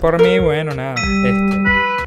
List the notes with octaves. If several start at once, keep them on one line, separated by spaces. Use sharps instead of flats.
A#4
G3 E6 B6 D#7
B4